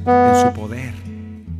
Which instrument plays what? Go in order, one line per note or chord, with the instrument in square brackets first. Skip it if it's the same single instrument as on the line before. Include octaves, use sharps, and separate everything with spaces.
[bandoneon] B3